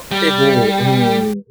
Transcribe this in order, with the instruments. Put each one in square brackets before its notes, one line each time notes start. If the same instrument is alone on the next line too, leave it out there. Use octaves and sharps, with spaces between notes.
[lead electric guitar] G3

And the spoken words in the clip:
que pegou um,